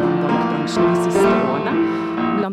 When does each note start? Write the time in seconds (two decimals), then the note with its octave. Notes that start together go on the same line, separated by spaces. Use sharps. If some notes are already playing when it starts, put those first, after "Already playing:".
Already playing: A1 A2 F3 D4
0.29 A1 A#3
0.76 A2 F3 A3
1.15 G3
1.23 A#1 A3
1.71 A2 E3
2.17 A#1